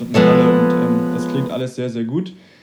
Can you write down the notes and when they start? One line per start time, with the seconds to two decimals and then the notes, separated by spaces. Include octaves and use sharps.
0.14 F3 G#3 B3 A4 C#5